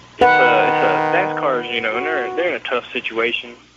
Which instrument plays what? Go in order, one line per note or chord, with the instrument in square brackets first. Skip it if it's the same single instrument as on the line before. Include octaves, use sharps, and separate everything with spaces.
[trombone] D#3 [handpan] B4 F#5
[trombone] F#4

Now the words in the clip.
it's a it's a NASCAR's, you know, and they're they're in a tough situation,